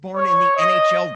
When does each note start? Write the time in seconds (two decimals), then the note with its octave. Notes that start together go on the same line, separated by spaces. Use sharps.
0.15 C#5
0.57 D#5